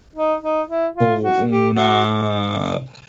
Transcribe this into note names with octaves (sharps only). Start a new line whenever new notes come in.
D#4
D#4
E4
F4
F#4
G4
F#4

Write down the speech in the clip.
una